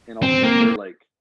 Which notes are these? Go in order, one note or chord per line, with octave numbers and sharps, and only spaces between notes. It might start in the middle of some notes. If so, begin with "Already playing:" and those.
C4
A#3